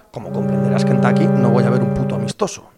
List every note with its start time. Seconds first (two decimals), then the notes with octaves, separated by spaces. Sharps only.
0.24 C#3 G3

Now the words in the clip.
Como comprenderás, Kentucky, no voy a ver un puto amistoso.